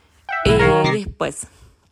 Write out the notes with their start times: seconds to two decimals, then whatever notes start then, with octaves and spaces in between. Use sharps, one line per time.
0.29 E5 F#5 G5
0.45 B1 G#2 E3 E4
0.59 D#3 A#4 C#5 F5
0.84 C3 D6 A#6 C7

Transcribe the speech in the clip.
después,